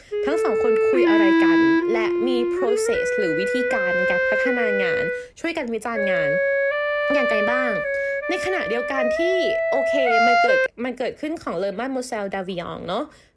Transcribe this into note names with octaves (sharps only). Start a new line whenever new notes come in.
G#4
A4
F4
E4
F4
F#4
G#4
A4
A#4
B4
C5
B4
C#5
D5
C#5
D5
D5
D#5
E5
F#5
F5
C5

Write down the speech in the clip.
ทั้งสองคนคุยอะไรกัน และมี process หรือวิธีการในการพัฒนางาน ช่วยกันวิจารณ์งานอย่างไรบ้างในขณะเดียวกันที่โอเค มันเกิดมันเกิดขึ้นของ Les Demoiselles d'Avignon เนาะ